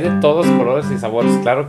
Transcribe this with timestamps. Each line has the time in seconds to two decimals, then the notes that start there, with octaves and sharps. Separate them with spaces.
0.05 G2
0.42 D3 G3 C4 G4
0.82 G2
1.20 D3 G3 C4 G4